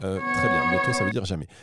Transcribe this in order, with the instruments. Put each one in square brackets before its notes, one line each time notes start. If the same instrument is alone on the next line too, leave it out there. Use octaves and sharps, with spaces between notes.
[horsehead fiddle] B3 C#5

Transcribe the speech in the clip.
Euh, très bien, bientôt ça veut dire jamais.